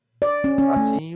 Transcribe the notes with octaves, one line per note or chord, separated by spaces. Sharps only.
D5
C#4
C#4
A3